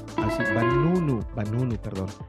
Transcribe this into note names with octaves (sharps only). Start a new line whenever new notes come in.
E4
E5
C#5
E4
F4